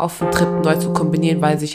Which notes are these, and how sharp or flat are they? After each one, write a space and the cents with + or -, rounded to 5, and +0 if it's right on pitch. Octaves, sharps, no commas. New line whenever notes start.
F3 +0 G4 +45